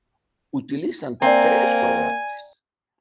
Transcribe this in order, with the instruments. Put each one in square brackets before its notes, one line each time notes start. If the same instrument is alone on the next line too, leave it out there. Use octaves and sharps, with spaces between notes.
[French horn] A#3 [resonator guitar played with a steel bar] C4 [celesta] D5 E5 A#5 [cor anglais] G#5